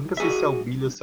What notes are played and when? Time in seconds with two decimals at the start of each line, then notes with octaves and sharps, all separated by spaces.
0.17 E5
0.20 G#4
0.22 F#4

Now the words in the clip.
Nunca sei se é o Billy ou se